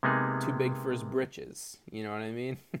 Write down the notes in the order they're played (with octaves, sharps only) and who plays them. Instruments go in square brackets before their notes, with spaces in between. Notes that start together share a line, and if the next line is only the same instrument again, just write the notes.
[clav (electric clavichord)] C3 G#3 A#3 B3 D#4 G#4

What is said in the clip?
too big for his britches. You know what I mean?